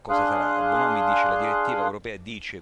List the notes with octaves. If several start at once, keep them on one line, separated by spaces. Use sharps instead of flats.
D4 G#4 F5 C6 D#6 F#6